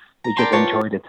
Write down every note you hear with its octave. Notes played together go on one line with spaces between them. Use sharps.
A#5
A#4 D5 G5 A5 B5 C6
F4 B4 C#5 A5